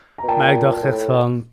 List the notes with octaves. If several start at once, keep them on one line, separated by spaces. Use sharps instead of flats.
A#5
B2
A#2 G5 A5
A#2
A2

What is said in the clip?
maar ik dacht echt van...